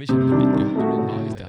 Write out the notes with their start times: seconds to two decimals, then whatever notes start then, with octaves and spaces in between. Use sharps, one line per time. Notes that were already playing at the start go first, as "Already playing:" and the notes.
0.09 C3
0.32 D#3 G3 D4
0.53 D#3
0.76 A3 D#4 F#4
0.98 A2